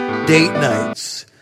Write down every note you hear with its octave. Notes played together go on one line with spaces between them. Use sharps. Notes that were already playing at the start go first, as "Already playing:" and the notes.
Already playing: B3 G4
A2
G4
A2
B4
G3
B3 D5
A2 E5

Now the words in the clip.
Date nights,